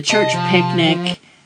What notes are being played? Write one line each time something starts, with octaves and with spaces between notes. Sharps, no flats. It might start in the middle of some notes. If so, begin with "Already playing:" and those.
C3 D#5 A5
F3
F4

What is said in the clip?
church picnic